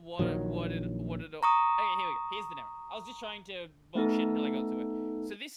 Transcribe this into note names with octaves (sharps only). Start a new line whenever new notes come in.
A#1 A#2 D#3 F#3
A#5 C#6 D#6
A3 B3 D#4 A4